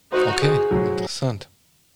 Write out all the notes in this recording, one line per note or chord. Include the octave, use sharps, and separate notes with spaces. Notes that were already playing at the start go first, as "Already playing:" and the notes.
D#4 F#4 C5
G#4
F#3